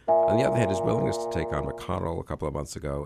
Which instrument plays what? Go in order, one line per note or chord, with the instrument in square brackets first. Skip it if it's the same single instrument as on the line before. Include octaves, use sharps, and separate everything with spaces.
[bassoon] A#2 [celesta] E5 G#5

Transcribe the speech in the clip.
On the other hand, his willingness to take on McConnell a couple of months ago